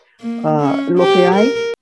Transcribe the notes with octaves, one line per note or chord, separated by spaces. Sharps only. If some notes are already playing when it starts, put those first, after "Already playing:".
A#3
C#4
G4
A#4